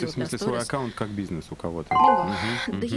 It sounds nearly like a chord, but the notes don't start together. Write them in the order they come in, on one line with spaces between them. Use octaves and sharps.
F#5 C6 A5 G#5 C5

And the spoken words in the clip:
То есть, в смысле, свой аккаунт как бизнес у кого-то? Бинго. Угу, да угу.